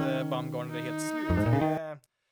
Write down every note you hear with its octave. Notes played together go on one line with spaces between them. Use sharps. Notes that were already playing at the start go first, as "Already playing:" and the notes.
Already playing: D#3 C#4
D#4
F2
G#2
A#2
C#3
D#3